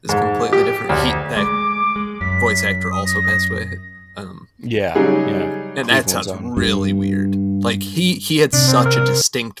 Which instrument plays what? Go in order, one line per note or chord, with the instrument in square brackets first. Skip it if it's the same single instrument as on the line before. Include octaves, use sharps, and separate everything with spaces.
[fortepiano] G#2
G4
D2
[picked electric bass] G#3 [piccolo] D6
[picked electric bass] G#3
[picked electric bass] F#2 [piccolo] B6
[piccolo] D#6
A#6
[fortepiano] C#3 F#3 G3 D#4 G#4
[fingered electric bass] G2
[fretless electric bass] C3 [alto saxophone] D4
[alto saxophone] C4
A#4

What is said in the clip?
is completely different. He that voice actor also passed away. Um, Yeah. Yeah. and that sounds really weird. Like he he had such a distinct